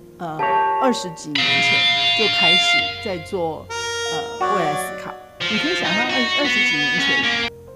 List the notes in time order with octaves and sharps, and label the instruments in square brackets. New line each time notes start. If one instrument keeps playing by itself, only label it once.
[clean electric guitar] G4 A#4 C#5 [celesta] A5
[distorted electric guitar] F5 B5
[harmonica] A#4
[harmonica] F#3 D5 [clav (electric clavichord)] F#4
[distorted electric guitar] F3
D#4
F#4
B3
C#4
A#3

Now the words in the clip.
呃二十几年前就开始在做呃未来思考。你可以想象二二十几年前，